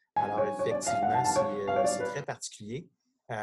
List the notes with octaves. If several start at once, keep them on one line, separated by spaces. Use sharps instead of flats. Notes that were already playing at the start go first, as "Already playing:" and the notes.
G#5
C#5
C#5
D5
F5
F#5
A5
A5
C#5
F5
C#5
D5
B4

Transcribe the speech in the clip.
Alors, effectivement, c'est très particulier.